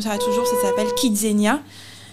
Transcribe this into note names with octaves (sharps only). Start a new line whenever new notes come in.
B4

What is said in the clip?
ça toujours, ça s'appelle Kidzenia.